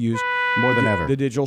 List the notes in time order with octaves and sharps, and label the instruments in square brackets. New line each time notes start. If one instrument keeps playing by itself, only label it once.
[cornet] B4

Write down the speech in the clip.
use More than di- ever. the digital